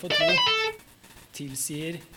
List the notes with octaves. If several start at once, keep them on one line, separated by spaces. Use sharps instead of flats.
D5
E5
C5
B5
A4